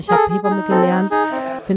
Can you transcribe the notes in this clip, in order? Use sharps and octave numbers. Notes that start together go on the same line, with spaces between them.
G#4 A#4
A4
G#4
G#4
D#4
C4 A4
D#4
D#4 G#4
C4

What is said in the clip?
ich habe Hebamme gelernt, bin